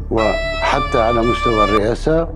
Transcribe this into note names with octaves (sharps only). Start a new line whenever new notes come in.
E5
D5
D5